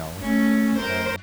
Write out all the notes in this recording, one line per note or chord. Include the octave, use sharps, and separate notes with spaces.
A3 C#4
A#4 C5